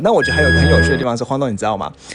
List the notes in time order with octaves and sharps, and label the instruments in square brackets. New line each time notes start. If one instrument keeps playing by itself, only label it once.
[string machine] E2 [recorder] G#6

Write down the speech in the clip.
那我觉得还有一个很有趣的地方是，黄总你知道吗？